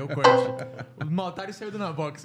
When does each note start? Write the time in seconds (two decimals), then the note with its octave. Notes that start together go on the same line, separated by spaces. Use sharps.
0.24 C4 B4 C5